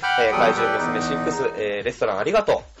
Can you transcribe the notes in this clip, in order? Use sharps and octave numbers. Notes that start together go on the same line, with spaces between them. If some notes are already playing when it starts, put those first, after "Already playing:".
F#5 G5 B5 D6 F6 G6
E2 F#3 G3 A4 G5 D#6
G4 A4 B4 D5 G5
E2 D#4